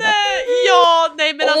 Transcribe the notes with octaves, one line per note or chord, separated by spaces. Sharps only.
C5
B4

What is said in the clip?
Eh, ja, nej men alltså.